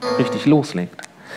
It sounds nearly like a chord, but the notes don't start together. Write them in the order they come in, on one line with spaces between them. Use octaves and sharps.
B3 A2 A#3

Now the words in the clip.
richtig loslegt.